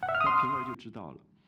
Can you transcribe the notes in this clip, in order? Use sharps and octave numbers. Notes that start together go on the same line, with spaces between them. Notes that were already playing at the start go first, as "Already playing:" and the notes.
F#5
E5
F6
D#6
C6